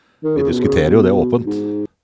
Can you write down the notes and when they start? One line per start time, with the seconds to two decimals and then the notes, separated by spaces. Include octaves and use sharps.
0.24 D#3
0.37 C#3
0.50 B2
0.64 C#3
0.85 B2
1.46 G#2